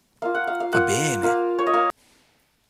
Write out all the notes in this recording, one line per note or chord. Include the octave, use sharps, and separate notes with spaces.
A#3 F4 F5
F#5
F5
F5
A#3 F4 F#5
A#3 F4 F5
C#5
D#5
A#3 F5